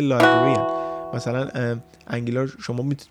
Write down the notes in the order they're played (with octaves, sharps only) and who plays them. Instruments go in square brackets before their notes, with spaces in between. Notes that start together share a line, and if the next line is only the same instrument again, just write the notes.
[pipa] E3 F#4